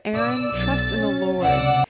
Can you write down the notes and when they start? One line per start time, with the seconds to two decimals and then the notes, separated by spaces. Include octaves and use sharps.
0.13 D5 E6
0.54 B1 A6
0.94 C#4
1.42 C#2 C3 D5 F#5 E6